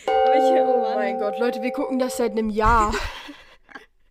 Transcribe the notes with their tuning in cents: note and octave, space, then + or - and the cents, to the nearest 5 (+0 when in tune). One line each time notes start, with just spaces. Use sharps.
A4 +20 C5 +0 G5 -25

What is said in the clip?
aber ich, oh Mann, mein Gott, Leute, wir gucken das seit einem Jahr.